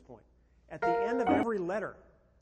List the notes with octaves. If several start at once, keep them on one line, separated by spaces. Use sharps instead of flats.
A#4 F5
C#4 D#4 F#5